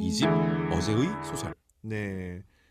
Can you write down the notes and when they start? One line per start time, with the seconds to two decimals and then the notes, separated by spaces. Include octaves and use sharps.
0.22 E2 D3 E3 G#3 E4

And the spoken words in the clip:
이집 어제의 소설 네.